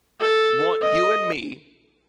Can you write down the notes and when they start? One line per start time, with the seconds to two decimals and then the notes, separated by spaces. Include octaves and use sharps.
0.20 A4
0.81 D#5